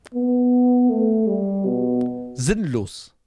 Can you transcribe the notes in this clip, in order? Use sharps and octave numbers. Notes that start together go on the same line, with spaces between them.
B3
A3
G3
B2